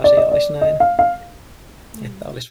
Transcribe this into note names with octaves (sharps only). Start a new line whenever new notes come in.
D5
D#5
D5
D#5
F5
F5